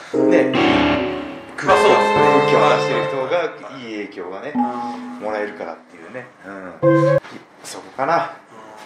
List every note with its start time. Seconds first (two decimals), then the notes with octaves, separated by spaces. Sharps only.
0.14 C3 D#4 G#4 A#4
0.55 C4 D4 E4 F#4 C#5 G5
1.68 G#3 A4 C5 G6
2.16 D3
4.55 B3 G#5
6.83 D3 E4 C5
7.05 C#5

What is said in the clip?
い。ねいい空気感、まあね。空気感を出してる人がはい。はい。影響がねうん。もらえるからっていうね、うん、そこかな。